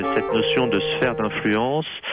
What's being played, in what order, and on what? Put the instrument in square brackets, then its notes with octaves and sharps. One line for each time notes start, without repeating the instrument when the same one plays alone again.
[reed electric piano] C#4 F5 [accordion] G4 A4
[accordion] D#3 [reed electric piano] A4 A#4 C5